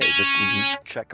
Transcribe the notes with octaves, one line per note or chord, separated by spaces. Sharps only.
C#4